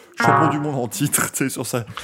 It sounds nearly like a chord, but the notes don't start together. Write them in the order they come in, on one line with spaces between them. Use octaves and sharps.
A#3 A#2 F#3 C#3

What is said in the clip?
champion du monde en titre, tu sais, sur sa,